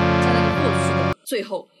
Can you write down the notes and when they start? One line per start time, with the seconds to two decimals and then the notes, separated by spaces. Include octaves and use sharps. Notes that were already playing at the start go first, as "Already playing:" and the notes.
Already playing: F2 C#3 F3 A3 D5
0.53 F#2 C#3 F3